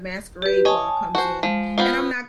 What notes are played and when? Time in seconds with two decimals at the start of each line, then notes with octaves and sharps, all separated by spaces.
0.42 G4 B4
0.65 C#5 D#5 G#5 A5
1.15 F#4 C5
1.43 F3 G#3
1.78 B3 C4 F4 F5